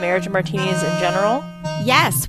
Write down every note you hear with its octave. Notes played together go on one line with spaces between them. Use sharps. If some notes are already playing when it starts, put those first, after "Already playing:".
Already playing: D#4
F3
D#3
D#3
C4
F3 D#4
D#3 D#4
A#2
F4
C3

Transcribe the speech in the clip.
Marriage and Martinis in general? Yes,